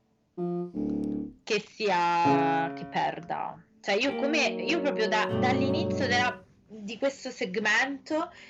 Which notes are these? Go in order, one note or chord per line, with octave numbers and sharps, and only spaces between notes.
F3
D1
C#3
A#3 G4
D#3 F#3
G2 B2 A3